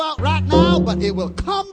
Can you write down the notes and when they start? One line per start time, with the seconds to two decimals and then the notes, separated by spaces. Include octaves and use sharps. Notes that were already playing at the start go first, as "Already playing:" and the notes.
0.18 F#2
0.53 D#2 F3 F#3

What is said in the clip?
out right now, but it will come